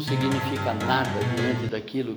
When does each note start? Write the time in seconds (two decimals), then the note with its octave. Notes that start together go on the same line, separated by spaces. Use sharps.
0.07 C3
0.21 F#2
0.31 G2
0.56 G2
0.80 F#2
1.05 G2
1.21 B2
1.37 A2